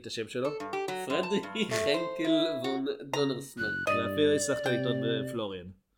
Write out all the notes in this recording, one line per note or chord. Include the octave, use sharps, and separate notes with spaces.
A4
G2
G4
F#3
F#2
A5
G2
A3
C5
E4
F#4
C#3 A#5
F#1 F#6
G2 D5 D#5
C3 G5